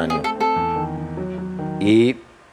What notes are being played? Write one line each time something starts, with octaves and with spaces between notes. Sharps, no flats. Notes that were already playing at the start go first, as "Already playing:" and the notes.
Already playing: C4
G#4
A3
A4
C4 A4
E2
D#3
D#3
F#3
F#3
D#3